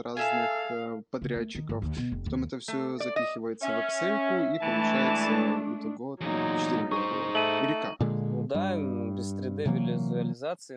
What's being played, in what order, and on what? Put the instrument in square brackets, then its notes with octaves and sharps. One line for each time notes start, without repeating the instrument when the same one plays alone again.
[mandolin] G#4 E5 G#5 [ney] A4 [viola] F5
[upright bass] C#3
A3
D#3
G#2
D#2
B2
F1
D#2
[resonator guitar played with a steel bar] A3
D5
D#5
[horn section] C#4 [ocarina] E5
[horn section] E3 A5 [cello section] G#3 A3 D4
[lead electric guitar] E2 A#2 [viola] F#3 D#4
[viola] D#4 [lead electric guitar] G#4 C5 [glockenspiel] C#6
[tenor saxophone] A3 [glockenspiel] D#7 F#7
[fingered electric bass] A#2 D3 G#3
G2 G3
C3 E3 F#3 A#3